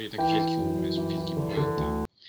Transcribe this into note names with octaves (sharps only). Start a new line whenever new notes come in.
E3 G5
E3
F#2
F#2
E3
E3
D3
D3
D2